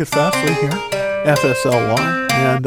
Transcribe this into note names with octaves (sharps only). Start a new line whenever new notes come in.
D4
C4
G#4
A#4
G3
C5
A#3
C4
A#3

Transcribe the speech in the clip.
at Fastly here, FSLY, and